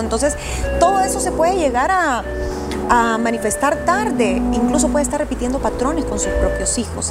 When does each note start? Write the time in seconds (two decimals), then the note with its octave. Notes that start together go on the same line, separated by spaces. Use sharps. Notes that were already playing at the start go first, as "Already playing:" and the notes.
Already playing: A#2 G3 C4 F4 G#4
0.22 D5
0.61 A2 E3 G3 C4 F4 C#5
2.22 A#3 D4 F#4 D5
3.01 D5
3.82 D3 G3 B3
5.43 A#3 C#4 E4 G4 B4
6.22 D5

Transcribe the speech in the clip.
Entonces, todo eso se puede llegar a, a manifestar tarde, incluso puede estar repitiendo patrones con sus propios hijos.